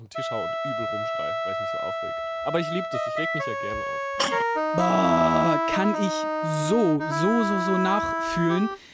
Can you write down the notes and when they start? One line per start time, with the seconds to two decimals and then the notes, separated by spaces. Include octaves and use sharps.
0.15 E5
2.93 D#5
3.16 E5
3.40 C#5
4.32 A#4
4.56 D#4
4.79 E4
5.72 D#4
5.83 E4
5.93 D#4
6.99 D#4
7.10 E4
8.49 G4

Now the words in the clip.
den Tisch hau und übel rumschrei, weil ich mich so aufreg. Aber ich liebe das, ich reg mich ja gern auf. Bah, kann ich so, so, so, so nachfühlen.